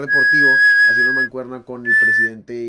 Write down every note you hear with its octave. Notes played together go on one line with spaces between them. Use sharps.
G#6
A6